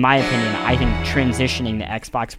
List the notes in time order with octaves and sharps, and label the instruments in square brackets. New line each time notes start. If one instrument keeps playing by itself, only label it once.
[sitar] F3 F#3 D4 [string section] E4 G#4 F#5
[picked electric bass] E2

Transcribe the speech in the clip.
my opinion, I think transitioning the Xbox